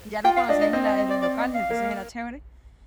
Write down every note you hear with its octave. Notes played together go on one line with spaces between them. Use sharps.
F4 G5
F5
D4 D#5
D#5
C4 D#5
D#5
D#5
D5
D5
D#5
F5
A#3